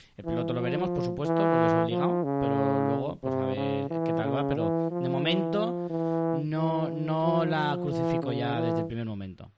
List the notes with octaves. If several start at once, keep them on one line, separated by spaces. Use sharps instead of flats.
E3
F3
E3
F3
C#3
C3
C#3
E3
C#3
E3
F3
E3
F3
E3
E3
F3
F3
E3
C#3
E3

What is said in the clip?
el piloto lo veremos, por supuesto, porque es obligado, pero luego, pues a ver qué tal va. Pero de momento no, no la crucifico ya desde el primer momento.